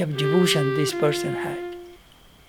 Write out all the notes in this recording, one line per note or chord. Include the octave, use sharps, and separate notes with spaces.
G4
F4